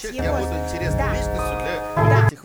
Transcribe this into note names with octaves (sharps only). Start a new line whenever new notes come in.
D#2 G#2 C4
F#1 B1 D3
D#6
A2 C3 D#3 E4 G#4 A4